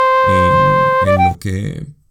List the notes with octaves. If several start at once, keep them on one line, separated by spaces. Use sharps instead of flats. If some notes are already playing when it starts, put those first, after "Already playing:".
Already playing: C5
D5
G5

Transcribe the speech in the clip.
en, en lo que